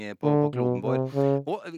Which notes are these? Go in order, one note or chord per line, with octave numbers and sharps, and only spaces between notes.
D3
B2
C3
C#3